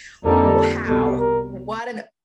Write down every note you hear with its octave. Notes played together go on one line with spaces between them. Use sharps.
F2 D3 G3 A#3 D#4 A4
C2 B2 G3 A4
A#4